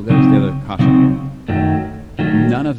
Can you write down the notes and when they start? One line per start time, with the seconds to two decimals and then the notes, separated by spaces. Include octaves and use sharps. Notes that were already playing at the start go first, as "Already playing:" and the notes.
0.10 C#3 F#3 C4 D#4
0.79 C#3 F#3 C4 D#4
1.48 F#2 D#3 F#3 A3
2.19 D#3 F#3 A3